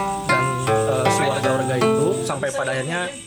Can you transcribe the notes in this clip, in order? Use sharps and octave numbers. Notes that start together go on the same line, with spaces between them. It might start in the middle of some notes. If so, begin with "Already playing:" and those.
Already playing: G3
F4
A2
G3
C3
A3